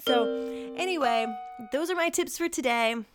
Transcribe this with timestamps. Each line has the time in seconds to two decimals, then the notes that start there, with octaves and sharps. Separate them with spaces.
0.07 C4 A#4 C5 D5
1.01 F#5 D#6